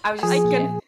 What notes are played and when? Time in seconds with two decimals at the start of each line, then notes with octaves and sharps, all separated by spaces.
0.23 F3 G#4
0.45 A#2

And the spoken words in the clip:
I was just I gonna can't.